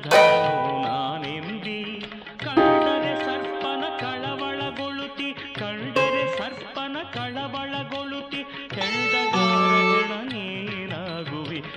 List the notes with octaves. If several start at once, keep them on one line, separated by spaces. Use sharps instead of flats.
A3 B3 B4 D#5 G5 B5
D#4 F4 G4 G#4
C5
A4
F#3 A4 D6